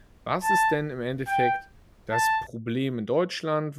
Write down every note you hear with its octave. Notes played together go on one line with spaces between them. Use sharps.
A5
G5
A5